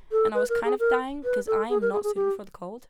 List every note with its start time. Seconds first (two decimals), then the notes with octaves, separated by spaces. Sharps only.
0.12 A4
0.34 B4
0.49 A#4
0.64 G#4
0.79 A#4
1.24 B4
1.47 A4
1.70 G#4
1.82 A#4
1.92 G#4
2.04 G#4
2.15 G4